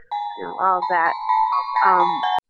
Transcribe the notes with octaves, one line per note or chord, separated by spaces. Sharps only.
G#5 A#5
A5 B5
A#5 C6
A5 B5
B5 C#6
A5 B5
G#5 A#5
F#5 G#5